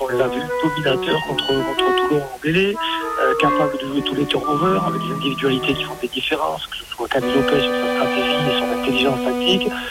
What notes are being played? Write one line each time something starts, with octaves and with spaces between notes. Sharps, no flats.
B2
B3
B4
F#3
A#5
D2
F#6
E4
F#4
E4
A4 A#4 D#6
D4 C5 C#6
D4 F#4
E3 G#3 E4 D6
D#3 D4 F#4
B3 D5 G5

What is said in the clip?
On les a vus dominateurs contre, contre Toulon en Bélé, euh, capables de jouer tous les turnovers avec des individualités qui font des différences, que ce soit Camille Lopez sur sa stratégie et son intelligence tactique,